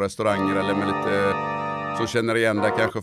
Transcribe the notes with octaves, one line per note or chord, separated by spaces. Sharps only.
D2 G2 D5 A#5 D#6 E6
F#3 G#3 B3 F4 F#4 A#4